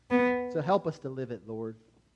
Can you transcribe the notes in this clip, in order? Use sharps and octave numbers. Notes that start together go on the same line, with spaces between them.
B3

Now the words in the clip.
So help us to live it, Lord.